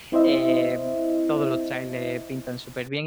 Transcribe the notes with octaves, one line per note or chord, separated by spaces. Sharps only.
C4 E4 C5 D#5 E5